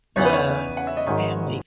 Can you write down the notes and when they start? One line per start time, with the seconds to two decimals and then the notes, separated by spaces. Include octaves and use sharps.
0.16 E2 C#3 E3 B3 D#4 C#5
0.25 B4
0.33 C#5
0.77 F#5
0.87 E5
0.97 D#5
1.07 G#1 G#2 D#3 C#5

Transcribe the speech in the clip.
the family